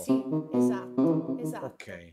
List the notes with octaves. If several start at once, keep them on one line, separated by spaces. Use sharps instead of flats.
C3
D#3
B2
C3
E3
D#3
C3
D#3